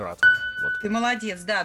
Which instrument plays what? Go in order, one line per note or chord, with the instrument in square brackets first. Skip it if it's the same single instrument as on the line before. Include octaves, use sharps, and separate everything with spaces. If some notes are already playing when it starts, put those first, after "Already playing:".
[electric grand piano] F#6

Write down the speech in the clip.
рад. Вот. Ты молодец, да.